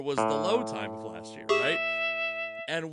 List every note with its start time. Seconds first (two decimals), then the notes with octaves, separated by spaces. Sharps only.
0.18 A2
1.49 G4 G#4 E5 C#6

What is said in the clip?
was the low time of last year, right? And